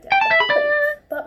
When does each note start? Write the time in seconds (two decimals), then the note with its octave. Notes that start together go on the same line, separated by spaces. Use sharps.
0.12 G5
0.21 A5
0.31 E5
0.40 B5
0.50 D5